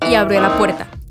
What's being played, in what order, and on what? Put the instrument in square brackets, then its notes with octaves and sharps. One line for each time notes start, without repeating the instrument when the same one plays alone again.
[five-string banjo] E3
[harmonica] A#3 C4 D#4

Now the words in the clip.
y abrió la puerta.